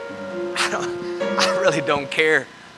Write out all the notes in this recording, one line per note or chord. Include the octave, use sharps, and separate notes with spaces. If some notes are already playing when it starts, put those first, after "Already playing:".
Already playing: A#4 C#5
G2
F3
F3
F3
F3
G3 A#4 C#5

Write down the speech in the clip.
I, don't, I really don't care